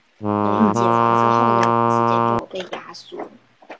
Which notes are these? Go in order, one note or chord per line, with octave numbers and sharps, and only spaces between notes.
G#2
A#2